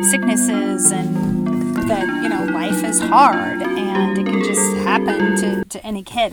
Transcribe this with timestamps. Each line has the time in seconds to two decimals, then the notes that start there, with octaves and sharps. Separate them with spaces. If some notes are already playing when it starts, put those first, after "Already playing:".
Already playing: G3 F4
0.23 B3
0.54 D4
0.85 E3
1.16 G3
1.46 B3
1.77 A#3 E4
2.01 F4
2.09 D4
2.25 E4
2.40 F#3
2.48 D#4
2.70 F#3 D#4
3.02 A#3 E4
3.33 D4 F4
3.64 C4 F#4
3.95 G3 G4
4.26 C4 A#4
4.33 A4
4.41 G#4
4.47 A4
4.57 G3
4.88 C4 F#4
5.10 E4
5.20 G3 F4